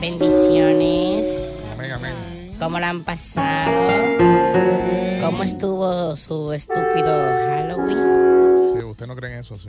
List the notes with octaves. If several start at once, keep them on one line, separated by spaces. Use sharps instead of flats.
D#4 F#4 C#5
C#4
A#3
F5
F3
F#3
F#4 G4 A4
E2 C#4 F#4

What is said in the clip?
bendiciones. Amén, amén. ¿Cómo la han pasado? ¿Cómo estuvo su estúpido Halloween? Sí, usted no cree en eso, sí.